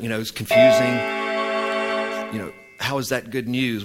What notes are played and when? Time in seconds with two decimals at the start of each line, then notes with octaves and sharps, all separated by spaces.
0.51 A3 C#4 G4 E5 C7 C#7 E7